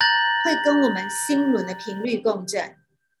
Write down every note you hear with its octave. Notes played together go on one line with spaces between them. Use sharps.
A#5 F#6 G6 A6 A#6 F#7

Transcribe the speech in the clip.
会跟我们心轮的频率共振，